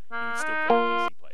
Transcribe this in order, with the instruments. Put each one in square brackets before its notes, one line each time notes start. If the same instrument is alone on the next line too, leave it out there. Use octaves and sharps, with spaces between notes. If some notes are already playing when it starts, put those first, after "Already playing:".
[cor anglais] A#3
D#4
[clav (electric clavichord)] A#3 [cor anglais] F4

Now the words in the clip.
You can still play with PC players.